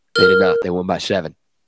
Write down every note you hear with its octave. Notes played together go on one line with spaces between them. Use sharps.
A#4 F6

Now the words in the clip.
They did not. They won by seven.